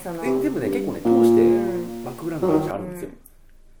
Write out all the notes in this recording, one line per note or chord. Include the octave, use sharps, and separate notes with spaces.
C3
G2
A#2
F#3
D#3